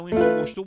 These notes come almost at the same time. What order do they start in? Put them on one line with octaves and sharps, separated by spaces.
A3 F4 B4